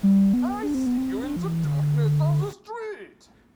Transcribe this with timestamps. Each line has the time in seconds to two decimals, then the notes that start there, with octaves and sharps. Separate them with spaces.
0.03 G3
0.33 B3
0.63 D4
0.74 C4
0.86 B3
0.98 C4
1.23 D4
1.36 F3
1.43 E3
1.64 D3